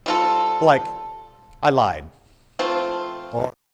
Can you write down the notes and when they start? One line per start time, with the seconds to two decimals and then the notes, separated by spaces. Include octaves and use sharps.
0.06 G3 C4 F4 A4
2.59 F3 A3 C4 F4